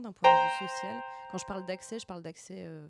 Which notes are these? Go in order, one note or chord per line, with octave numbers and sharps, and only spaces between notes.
C5 G5 A#5